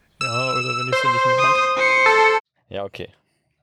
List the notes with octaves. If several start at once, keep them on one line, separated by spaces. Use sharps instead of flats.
E6
C5
D#6
C5 C#7
A4